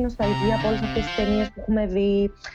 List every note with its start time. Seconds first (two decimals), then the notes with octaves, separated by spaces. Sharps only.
0.22 C3 A#5
0.59 D3
0.70 C3 F5
0.82 C3
0.95 D3
1.07 F3
1.19 C4